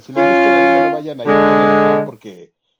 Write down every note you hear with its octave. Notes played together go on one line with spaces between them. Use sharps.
C#4 F4
D3 G#3